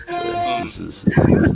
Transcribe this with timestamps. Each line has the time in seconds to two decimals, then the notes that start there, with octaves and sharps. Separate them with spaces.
0.11 F4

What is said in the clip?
对， 是是是。